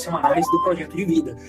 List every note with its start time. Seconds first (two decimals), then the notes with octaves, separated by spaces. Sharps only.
0.23 A5
0.29 C#5
0.35 F5
0.41 G5
0.47 C6